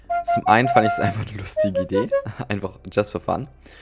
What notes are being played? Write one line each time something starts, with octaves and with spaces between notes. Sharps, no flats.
F5
F5
F#5
F5
F#5
F5
D#5
C#5
B4
C#5